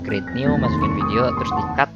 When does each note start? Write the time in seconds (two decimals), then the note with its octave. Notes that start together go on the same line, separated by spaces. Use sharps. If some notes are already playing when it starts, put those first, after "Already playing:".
Already playing: F#1 F2
0.09 F#6
0.27 A#6
0.46 F1 D#2 D#3 A3 A6
0.64 C6
0.82 C#6
1.01 D#6
1.19 C#6
1.37 C6
1.51 F#5
1.57 A5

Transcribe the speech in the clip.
create new masukin video terus di cut